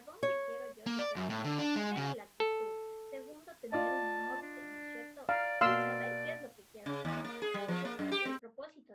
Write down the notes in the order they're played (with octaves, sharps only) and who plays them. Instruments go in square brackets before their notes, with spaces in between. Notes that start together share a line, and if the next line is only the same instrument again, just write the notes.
[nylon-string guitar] C#5
[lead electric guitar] A#3
D5
F#2
A2
D3
D4
G#3
C#3
[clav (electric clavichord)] A4
[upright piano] F4 D5 D#5 [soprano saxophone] A5
[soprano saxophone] D4
[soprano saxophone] D5 [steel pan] F5 [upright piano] A#5
[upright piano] B2 A#3 [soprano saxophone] D5 [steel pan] F5 C6 E6
[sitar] C#3
D#2
A#3
G#4
G3
F3
A#3
F#2
G4
C4